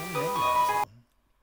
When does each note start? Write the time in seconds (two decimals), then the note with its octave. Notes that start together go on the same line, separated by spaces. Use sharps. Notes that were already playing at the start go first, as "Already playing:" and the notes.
Already playing: G4
0.15 B4 D#6
0.36 C#6
0.42 D#5
0.55 B5
0.69 G#4